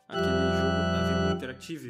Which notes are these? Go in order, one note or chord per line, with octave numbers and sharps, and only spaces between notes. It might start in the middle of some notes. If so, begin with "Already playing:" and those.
F2 F3 G3 G4 E5 F#6